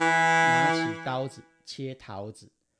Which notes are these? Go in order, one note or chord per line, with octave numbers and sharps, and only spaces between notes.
E3